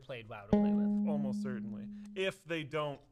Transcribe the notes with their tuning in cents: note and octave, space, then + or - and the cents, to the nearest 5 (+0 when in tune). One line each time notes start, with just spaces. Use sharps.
G#3 -10